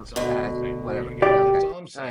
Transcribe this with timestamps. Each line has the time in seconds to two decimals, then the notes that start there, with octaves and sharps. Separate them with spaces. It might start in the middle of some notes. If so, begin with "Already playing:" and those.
0.16 D2 B2
1.22 G4 D5